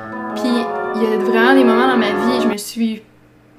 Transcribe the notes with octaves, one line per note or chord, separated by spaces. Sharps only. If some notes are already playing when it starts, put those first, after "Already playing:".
Already playing: A2
B3
G#3
D5
B3 F5
F#3
D5
B2
B2
B3
F#3
G#3 G#4
D3 G#4
F#4
F#2 F4
F#2 D4
C#4
G#3 D4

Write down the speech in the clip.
Puis il y a vraiment des moments dans ma vie, je me suis